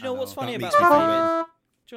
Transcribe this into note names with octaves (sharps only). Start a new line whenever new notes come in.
D5
F4
D4
E4